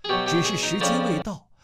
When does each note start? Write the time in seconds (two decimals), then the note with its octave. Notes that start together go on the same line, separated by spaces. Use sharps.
0.04 G#4
0.09 B2 F#3 G4
0.26 G4
0.45 G#4
0.63 D#4
0.80 F2 C#3 F3 D4